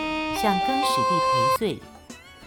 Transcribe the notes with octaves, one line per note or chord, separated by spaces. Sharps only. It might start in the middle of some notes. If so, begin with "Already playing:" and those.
Already playing: D#4
G4
C5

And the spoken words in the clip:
向更始帝赔罪。